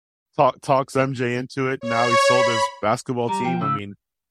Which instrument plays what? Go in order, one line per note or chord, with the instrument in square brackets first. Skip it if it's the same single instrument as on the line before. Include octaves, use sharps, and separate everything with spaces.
[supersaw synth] C#5
B5
[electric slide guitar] G3 [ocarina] A#5
[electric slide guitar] F3 [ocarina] G5
[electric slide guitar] C#3 [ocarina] E6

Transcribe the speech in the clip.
talk, talks MJ into it. Now he's sold his basketball team. I mean,